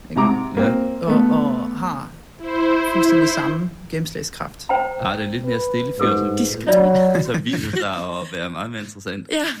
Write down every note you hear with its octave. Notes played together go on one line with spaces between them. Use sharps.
G#2 C3 A#5 D6
A#3 C4
A3 B3
E4 C5
C5 G5 A#5
B4
G#2 G4 A4 B4
F#3 F4 D5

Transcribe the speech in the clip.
Ja. Og, og har fuldstændig samme gennemslagskraft. Ah, det er en lidt mere stille fyr, som Diskret. som viser sig at være meget mere interessant Ja.